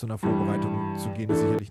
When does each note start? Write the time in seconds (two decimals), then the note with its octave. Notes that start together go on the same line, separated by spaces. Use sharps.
0.23 G2 E3 G3
1.29 E3 A3 D4 A4